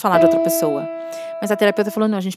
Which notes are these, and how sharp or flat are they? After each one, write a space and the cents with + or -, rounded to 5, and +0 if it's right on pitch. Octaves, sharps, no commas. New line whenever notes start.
E4 +0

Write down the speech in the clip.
falar de outra pessoa. Mas a terapeuta falou: não, a gente